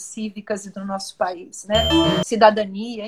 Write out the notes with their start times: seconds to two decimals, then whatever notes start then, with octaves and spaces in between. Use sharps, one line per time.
1.75 D#2 E5 G7
1.90 E4 D5 A5 E6
2.04 D#3 F3 F#3 D#5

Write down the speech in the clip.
cívicas e do nosso país, né? Cidadania,